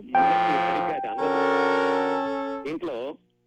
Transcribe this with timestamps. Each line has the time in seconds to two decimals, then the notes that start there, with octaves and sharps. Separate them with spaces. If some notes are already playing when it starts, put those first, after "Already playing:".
0.15 B1 A2 F3 G5
1.19 D3 C#4 F#4 A4 A#4